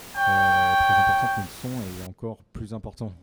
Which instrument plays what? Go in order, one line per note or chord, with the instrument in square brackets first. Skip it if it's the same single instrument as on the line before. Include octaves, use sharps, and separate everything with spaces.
[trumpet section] C#5 G5